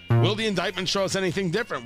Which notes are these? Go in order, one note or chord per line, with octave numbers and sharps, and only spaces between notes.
A#2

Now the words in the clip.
Will the indictment show us anything different?